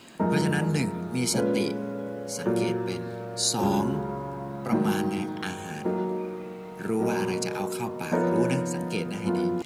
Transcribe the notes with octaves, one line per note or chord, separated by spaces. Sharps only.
F#2 F3 G#3 D#4 A#4
A#2 G#3 C#4 F4 B4
A#2 F#3 A#3
C#2 C#3 F#3 C#4 G#4
G#2 D#3 F#3
F#3 A#3 D#4
B2 F#3 A#3
F3 B3 D#4 A#4 C#5
F#2 F3 B3 F4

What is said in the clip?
เพราะฉะนั้นหนึ่งมีสติสังเกตเป็นสองประมาณในอาหารรู้ว่าอะไรจะเอาเข้าปากรู้นะ สังเกตนะให้ดี